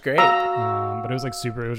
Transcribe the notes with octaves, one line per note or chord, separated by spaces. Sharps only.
F#4 F5 A#5 E6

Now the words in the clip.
great. um, but it was like super it was